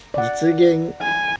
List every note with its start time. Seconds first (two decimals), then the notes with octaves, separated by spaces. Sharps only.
0.14 D5 F#5
1.02 G#5